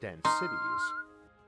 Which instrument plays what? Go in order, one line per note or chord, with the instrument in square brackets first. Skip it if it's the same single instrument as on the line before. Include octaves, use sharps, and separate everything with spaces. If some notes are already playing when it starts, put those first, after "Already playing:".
[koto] D#4 [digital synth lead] C6 [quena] F6